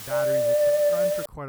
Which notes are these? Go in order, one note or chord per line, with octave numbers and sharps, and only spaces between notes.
D5